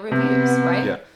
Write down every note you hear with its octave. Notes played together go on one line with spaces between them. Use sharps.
C3 B3